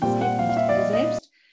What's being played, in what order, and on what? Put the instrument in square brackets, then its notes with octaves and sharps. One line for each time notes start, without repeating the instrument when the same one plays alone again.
[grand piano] A#2 G3 C4 G5
F#5
F5
F5
E5
D5
D#5
D#5